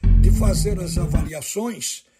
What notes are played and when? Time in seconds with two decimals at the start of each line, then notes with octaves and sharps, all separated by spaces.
0.03 F1
0.34 A2
0.46 D#3
0.71 E3
0.96 D3
1.14 D4